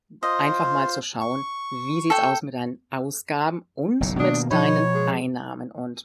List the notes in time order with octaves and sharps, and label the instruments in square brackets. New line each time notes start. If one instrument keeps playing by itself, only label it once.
[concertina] F4 C5 [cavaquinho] D#5
[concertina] C#6
[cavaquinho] A4 G5
[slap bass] F#1 B1 A2
[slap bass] B2 D#3 A#3 [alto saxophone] D4 [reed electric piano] D#6
[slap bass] B2 [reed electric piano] F3 B5 [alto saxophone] D#4 [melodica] C#5
[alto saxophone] G#3